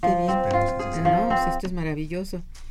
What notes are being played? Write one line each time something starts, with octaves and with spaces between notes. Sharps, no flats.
F3
C4
F4
G#4
F3
C4